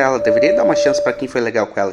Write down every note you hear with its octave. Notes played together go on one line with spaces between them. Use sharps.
D5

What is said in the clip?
Ela deveria dar uma chance para quem foi legal com ela.